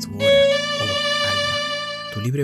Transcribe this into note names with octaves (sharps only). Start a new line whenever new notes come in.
C#5
D5